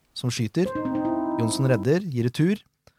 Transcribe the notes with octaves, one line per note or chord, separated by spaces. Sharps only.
C5
D#4
C4
D#4
E4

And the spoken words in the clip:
som skyter. Johnsen redder, gir retur.